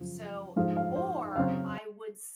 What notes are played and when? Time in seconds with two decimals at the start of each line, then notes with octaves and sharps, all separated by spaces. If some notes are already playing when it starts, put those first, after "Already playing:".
Already playing: F#2 C#3 F3
0.56 G#2 F3 G#3 F5
0.76 F5
0.96 C5
1.35 C#3 F#3 C4 F5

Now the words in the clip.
So, or I would